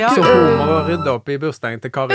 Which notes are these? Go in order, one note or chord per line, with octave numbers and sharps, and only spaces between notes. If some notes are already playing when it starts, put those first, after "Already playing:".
F#2 D4 G4 A#4 B5 E6